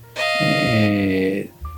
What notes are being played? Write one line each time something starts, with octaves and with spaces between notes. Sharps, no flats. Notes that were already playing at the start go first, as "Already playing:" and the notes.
D#5 F5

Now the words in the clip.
é,